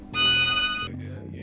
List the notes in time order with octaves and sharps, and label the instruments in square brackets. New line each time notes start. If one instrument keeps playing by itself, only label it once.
[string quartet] D#6 F#6